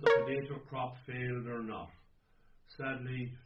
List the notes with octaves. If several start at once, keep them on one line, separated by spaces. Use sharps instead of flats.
A#4 C#5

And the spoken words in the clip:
the potato crop failed or not, sadly,